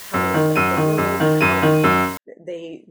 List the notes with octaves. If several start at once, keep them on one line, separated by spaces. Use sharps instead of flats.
F#2
D#3
F#2 D#7
D#3
F#2
D#3
F#2 D#7
D#3
F#2